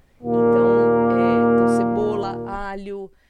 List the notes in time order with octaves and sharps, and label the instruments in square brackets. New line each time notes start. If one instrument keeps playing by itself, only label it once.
[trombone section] D#2 A#2 A#3